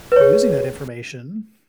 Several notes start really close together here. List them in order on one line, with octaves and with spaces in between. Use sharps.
B4 C#5 G#4